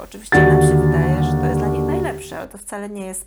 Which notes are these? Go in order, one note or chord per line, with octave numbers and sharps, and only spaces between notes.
D#2 D3 F#4 A6